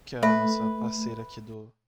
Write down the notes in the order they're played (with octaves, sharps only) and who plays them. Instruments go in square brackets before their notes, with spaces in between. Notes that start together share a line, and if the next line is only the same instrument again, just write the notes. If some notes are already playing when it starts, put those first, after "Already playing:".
[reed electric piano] A3 [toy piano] A4 E5 [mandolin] B4